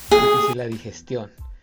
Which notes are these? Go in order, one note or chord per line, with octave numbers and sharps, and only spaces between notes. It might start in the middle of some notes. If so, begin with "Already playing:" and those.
G#4